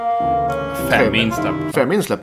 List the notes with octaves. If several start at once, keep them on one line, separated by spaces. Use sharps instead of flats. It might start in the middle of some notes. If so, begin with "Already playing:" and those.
Already playing: A#3
D2 C#3 E3 A3
C#4
C2 C3 E3 G3
F4
F#2 D#3 G3 E4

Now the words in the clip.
Ja, men fem Tre- insläpp. fem insläpp.